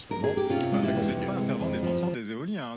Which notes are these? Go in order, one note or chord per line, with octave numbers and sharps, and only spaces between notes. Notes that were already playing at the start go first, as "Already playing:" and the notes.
A#4
G#4
G4
C3 C#4 F4
G#3
E4 G4
E2
C3
G#3
F2
F3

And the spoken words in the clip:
ce moment, c'est ah, très compliqué. Vous n'êtes pas un fervent défenseur des éoliens, hein.